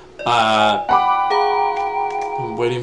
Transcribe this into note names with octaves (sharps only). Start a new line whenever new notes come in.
D5
G#5
F#5 G5 B5 D6
G#4 F5 A#5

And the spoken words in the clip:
Uh, I'm waiting